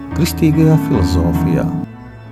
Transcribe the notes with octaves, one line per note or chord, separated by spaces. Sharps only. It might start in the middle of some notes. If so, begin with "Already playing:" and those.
Already playing: C#4
E2 D#4
D#3 F#3 C#4
B3
A3
B3
E2
D#3 F#3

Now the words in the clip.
Kristīgajā filozofijā.